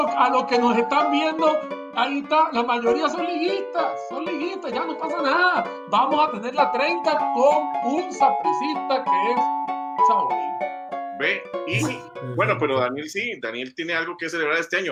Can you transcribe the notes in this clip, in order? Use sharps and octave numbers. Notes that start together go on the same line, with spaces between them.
C#4 F5 G#5
C#4
F#5 A5
B4
G#4 F5 G#5
C#4
B4
C#5
C#4
B4 D5
D4
D4
B4
F#4 D5 F#5
D4 C#5 F5
D4 B4 D5
A4 C#5 F5
F4
B4 D5
F4
A4 B4
A4
D5
C#5
F4
F5
C#4 B4 D5
C#4
B4 D5
B4
G#4 F#5 A5
C#4
G#5
A5
C#4 F5 G#5
C#4 F#5 A5
F5 G#5
C#4
D5 F#5
A4
F5 G#5
F#4 G#5 B5
C#4 F#5 A5
C#4 G#5 B5
C#4 F#5 A5
C#4 F#5 A5
A4 G#5 B5
F4 F#5 A5
C#4 D5 F#5
C#4 C#5 F5
B4 C#5
D5
F4 C#5
F4 B4
B4 C#5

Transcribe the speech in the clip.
a lo, que nos están viendo. Ahí está, la mayoría son liguistas, son liguistas, ya no pasa nada. Vamos a tener la 30 con un sapricista que es Saborín. Ve, y bueno, pero Daniel sí, Daniel tiene algo que celebrar este año.